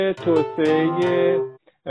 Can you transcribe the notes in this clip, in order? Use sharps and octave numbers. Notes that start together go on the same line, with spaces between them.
A2 C3
A4
D#3 F3 C4
C3 D#3